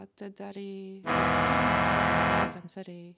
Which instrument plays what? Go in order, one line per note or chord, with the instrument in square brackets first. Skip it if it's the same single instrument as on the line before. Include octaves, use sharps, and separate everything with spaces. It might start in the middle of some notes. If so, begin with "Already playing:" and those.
[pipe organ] D#2 G#2 B2 E3